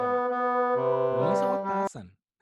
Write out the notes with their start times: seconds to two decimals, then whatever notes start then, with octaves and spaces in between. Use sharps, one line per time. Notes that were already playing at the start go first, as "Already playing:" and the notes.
Already playing: B3 B4
0.30 B3
0.75 C3
1.20 G3
1.63 G3